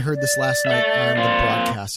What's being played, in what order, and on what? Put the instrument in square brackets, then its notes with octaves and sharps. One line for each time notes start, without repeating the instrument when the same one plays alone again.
[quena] D5
[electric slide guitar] A4 E5
A#3 C4 F4